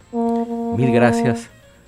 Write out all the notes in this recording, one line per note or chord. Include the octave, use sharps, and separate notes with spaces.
A#3
A#3
A#3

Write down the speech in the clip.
Mil gracias.